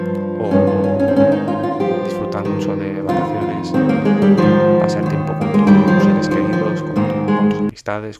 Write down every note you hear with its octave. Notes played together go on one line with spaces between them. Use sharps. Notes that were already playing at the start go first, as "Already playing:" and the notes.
Already playing: G2 F3
G2 D#3 C#4
F4
C#4
C#4
C4
G#2 D#3 C#4
D#4
F4
F4
G2 F3 G4
G2 D#3
F2 D#3 F4
F4
D#2 D#3 C4
A#3
G#3
G3
G#2 D#3 F3
D#2 D#3
A#3
G#3
D#2 D#3 G3
F3
G3
D#2 D#3 F3
F3
G#2 D#3 A#3
G#3